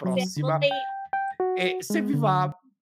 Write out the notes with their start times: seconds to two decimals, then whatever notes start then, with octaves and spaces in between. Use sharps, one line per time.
0.05 F#3
0.37 D3
0.71 G5
1.13 G5
1.40 F#4
1.90 G#3
2.13 D3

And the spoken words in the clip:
prossima. voi. E se vi va